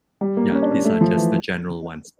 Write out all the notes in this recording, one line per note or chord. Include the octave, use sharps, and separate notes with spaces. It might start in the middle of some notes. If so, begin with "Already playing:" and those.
G3
A#3
C#4
D4
C#4
A3
F3
E3